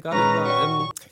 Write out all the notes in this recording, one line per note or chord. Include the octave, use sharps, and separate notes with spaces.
A#2 D#3 G#3 C#4 D#4 B4 A#5
F#4 C#5 D5 G5 C#6